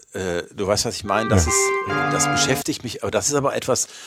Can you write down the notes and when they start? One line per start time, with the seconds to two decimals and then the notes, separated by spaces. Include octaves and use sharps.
1.06 G4
1.47 G4 C6
1.90 D3 B3 G#4 F5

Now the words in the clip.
äh, du weißt, was ich meine. Das ist das beschäftigt mich, aber das ist aber etwas,